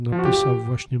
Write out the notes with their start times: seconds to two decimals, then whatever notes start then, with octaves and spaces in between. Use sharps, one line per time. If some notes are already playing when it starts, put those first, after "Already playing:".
0.12 F3
0.19 F#4
0.25 G4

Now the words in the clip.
napisał właśnie